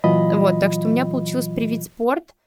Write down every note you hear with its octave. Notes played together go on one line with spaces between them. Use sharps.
A#2 E3 F#3 F4 D#5 B5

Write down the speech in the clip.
Вот, так что у меня получилось привить спорт.